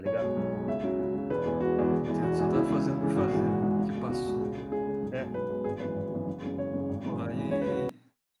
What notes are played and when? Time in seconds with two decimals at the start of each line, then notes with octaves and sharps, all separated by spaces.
0.05 B1 C#5
0.21 B2 G#3
0.37 B1
0.52 B2 G#3
0.68 C#2 E5
0.83 C#3 F#3
0.99 C#2
1.14 C#3 F#3
1.30 E1 B4
1.45 E2 E3 G#3
1.61 E1 F#4
1.76 E2 E3 G#3
1.92 E1
2.07 E2 E3 G#3
2.22 E1 F#4
2.38 E2 E3 G#3
2.54 C#2 E4
2.69 C#3 E3 G#3
2.85 C#2
3.01 C#3 E3 G#3
3.16 G#1 F#4
3.32 G#2 E3 G#3
3.47 G#1 F#4
3.63 G#2 E3 G#3
3.79 C#2
3.94 B2 G#3
4.09 C#2 F#4
4.25 B2 G#3
4.41 C#2
4.57 C#3 G#3
4.72 C#2 G#4
4.87 C#3 G#3
5.02 B1
5.19 B2 G#3
5.34 B1 B4
5.49 B2 G#3
5.64 G#1 G#4
5.80 F#2 E3 G#3 B4
5.96 G#1
6.12 F#2 E3 G#3
6.27 F#1
6.42 F#2 C#3 G#3
6.58 F#1 C#5
6.74 F#2 C#3 G#3
6.90 G#1
7.05 F#2 E3 G#3
7.20 G#1
7.35 F#2 E3 G#3
7.51 C#2 C#5
7.61 B4
7.67 C#3 F#3
7.72 F#4